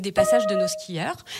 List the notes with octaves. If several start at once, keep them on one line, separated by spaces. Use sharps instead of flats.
D#5